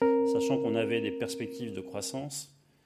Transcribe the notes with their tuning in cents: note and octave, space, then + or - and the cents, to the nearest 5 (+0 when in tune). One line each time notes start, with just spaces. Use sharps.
C4 +35 A#4 +0